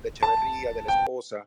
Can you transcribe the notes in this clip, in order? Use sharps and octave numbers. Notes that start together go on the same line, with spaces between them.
A5
G5